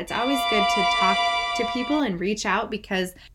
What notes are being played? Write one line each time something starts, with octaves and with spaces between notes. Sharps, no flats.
F5 B5 D6